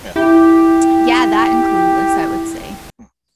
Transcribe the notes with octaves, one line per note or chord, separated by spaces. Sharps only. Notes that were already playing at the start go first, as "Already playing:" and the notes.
E4 G4